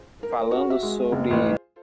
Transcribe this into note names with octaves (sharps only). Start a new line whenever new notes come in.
A#4
F#4
E5
G#3
F#1
A1